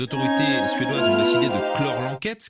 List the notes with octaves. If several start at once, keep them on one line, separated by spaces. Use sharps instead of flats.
C4 C#4 D#4 G#6
A3 B3 E4 F4 F6
D#4 G4 C5 F5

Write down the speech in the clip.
autorités suédoises ont décidé de clore l'enquête